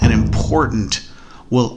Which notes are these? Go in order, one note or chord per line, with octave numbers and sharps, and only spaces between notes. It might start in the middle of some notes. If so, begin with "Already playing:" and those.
A1 D#2 G#2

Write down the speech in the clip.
and important will